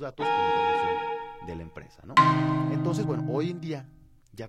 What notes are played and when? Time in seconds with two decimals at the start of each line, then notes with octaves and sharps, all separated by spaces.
0.20 A#4 G#5
2.17 C3 D#3 D#4 C6